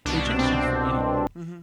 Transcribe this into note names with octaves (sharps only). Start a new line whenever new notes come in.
C2 B2 D4
C4